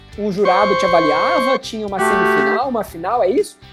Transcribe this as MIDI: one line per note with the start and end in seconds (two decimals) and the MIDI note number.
0.45 1.56 72
0.45 1.56 85
1.98 2.56 57
1.98 2.43 66
1.98 2.56 67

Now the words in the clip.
um jurado te avaliava, tinha uma semifinal, uma final, é isso?